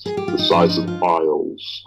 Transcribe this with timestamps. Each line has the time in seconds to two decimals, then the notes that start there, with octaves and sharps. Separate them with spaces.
0.06 G#4
0.17 G4
0.28 F4
0.39 D#4
0.50 G2 F3 D4
0.69 D#4
0.87 F4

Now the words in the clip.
the size of the files.